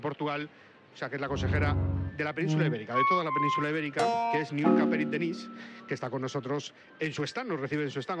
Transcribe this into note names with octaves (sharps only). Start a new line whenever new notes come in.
C#2 F#2 A2 D#3 F#3
D#3
C#6
C6
A#3
G3 A#3 D4 D#4 F#4 C5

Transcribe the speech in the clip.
Portugal, o sea que es la consejera de la península ibérica, de toda la península ibérica, que es Niurka Perit Denis, que está con nosotros en su stand, nos recibe en su stand.